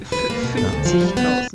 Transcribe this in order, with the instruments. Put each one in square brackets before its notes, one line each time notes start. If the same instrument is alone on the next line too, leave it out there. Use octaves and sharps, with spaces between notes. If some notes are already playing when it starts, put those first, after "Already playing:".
[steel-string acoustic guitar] B4
A#3
B2
A4
D2
F3
G3
B3